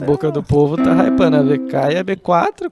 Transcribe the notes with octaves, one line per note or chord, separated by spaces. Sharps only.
C4 E4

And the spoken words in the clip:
né? boca do povo tá hypando a VK e a B4